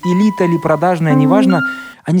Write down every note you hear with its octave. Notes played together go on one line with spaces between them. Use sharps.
B5
C4
F6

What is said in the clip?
элита, или продажная, неважно, они